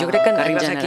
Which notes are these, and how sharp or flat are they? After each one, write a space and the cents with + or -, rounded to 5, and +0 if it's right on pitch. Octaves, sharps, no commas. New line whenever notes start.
E5 -5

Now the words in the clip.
Jo crec que en- que arribes en aquí